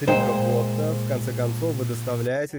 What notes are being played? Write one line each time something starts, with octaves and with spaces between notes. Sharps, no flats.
A#2 G#3 C5 G5